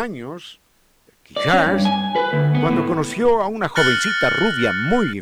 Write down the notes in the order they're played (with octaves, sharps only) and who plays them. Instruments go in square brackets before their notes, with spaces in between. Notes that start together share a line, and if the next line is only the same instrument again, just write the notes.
[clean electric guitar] D5
C#4
G2
G#5
B4
D2
B3
A2
[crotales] F6 F#6 A6 A#6 C#7 F#7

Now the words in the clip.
años, quizás, cuando conoció a una jovencita rubia muy